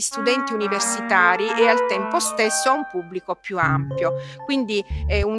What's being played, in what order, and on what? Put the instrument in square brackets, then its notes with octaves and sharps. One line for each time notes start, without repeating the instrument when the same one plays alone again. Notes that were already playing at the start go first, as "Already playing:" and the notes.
[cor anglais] C#4
G3
A#3
A4
A#3
B4
A3
D#5
G5
[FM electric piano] C#3
C5
A5
D2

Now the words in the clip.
studenti universitari e al tempo stesso a un pubblico più ampio. Quindi è un